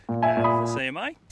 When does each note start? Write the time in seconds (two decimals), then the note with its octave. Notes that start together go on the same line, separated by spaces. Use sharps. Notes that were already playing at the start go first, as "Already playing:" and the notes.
0.09 A#2
0.23 E5 G#5
0.37 A#2
0.44 B5 D#6